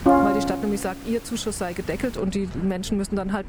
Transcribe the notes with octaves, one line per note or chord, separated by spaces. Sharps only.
C#4 F4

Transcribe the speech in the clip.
weil die Stadt nämlich sagt, ihr Zuschuss sei gedeckelt und die Menschen müssen dann halt